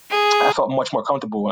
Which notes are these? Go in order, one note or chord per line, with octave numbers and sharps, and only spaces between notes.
G#4